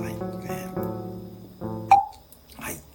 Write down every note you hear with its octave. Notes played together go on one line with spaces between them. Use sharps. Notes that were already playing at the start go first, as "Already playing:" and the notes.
Already playing: A2 F3
F#3
F#3
A2 F3 F#3
A2 F3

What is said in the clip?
はい。ね。はい。